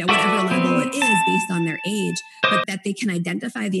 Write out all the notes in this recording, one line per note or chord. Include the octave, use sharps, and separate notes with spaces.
F#4 A4 B4 D5 E5
B3 C4
A5
C5 D#5 D6 D#6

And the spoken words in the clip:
At whatever level it is based on their age, but that they can identify the